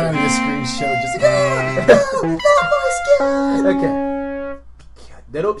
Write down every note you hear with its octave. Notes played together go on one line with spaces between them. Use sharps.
A#3 C4
F5
C3 E5
E3
B5
F5
C#4